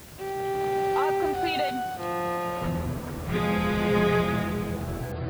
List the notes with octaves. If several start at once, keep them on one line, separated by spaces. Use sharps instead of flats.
G4
F#5
F3
F3 G#3